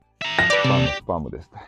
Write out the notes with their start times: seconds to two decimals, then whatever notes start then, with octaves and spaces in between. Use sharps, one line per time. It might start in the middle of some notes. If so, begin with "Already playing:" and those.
0.22 E5 A#5
0.39 F3 A#6
0.50 G4 A4 B4 D5
0.64 C3 D5
0.86 G4